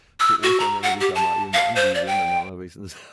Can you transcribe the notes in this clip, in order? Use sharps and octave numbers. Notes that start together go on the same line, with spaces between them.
E6
F#4
A#5
F#5
G4
A5
F5
C5
D5
G5